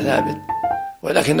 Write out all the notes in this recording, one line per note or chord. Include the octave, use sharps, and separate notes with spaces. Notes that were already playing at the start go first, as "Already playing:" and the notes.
Already playing: G2 D3 A3 D#4
A5
A5
F5
G5